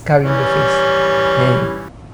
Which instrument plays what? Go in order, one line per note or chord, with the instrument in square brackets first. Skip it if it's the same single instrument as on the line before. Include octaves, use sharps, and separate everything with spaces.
[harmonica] E3 G3 C#4